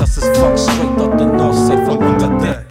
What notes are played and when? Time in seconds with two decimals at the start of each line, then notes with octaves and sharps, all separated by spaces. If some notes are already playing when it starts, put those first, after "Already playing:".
0.22 A#2 C5
0.37 C4
0.44 D5
0.52 A3
0.66 A#2
0.81 C4
0.97 A3
1.11 A#2 D#4
1.26 A3
1.34 F#4
1.41 A#2
1.56 A#2 F#4
1.70 A#2 G4
1.86 A3
2.01 G2 A4
2.15 G2
2.31 C4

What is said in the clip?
Das ist Funk straight out the Northside von Von unter Deck.